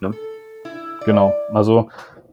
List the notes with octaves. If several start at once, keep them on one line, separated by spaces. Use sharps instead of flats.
A4
E4
D5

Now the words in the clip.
Ne? Genau. Also